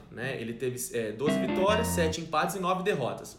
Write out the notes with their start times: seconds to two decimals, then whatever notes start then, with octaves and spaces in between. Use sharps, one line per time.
1.27 G3 C4 E5
1.47 G#3 D4 D#4 F4
1.68 F2 A#5